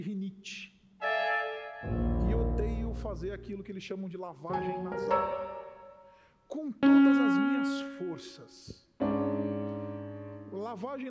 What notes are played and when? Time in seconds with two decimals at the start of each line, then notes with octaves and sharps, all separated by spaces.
1.02 A4 D5 E5 F5 G#5
1.84 A#1 D#2
4.50 F#3 G#5
4.92 G3 A#4
5.11 C#5 D5 A#5 E6
6.83 C#4
9.00 G#2 C#4 D4